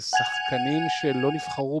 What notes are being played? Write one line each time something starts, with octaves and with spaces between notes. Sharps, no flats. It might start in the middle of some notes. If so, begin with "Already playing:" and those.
F#5 G#5 G#6 F7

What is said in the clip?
שחקנים שלא נבחרו